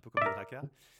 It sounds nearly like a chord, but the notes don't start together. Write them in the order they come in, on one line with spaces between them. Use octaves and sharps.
D5 E5 A#4